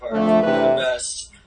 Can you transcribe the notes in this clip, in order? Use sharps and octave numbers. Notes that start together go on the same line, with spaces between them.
F2 D3 F3 A3
C3 E3 A3 D4 B4